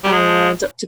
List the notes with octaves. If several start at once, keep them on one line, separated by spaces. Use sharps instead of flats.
G3
G#3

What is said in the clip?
uh, Dr.